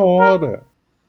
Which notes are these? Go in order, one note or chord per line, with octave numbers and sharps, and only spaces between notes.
A#4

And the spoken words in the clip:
hora.